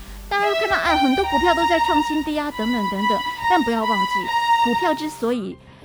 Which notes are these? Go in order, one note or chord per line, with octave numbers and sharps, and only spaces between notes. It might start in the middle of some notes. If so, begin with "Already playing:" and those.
E5
G5
A#5
B5
B5
A#5
B5
A#5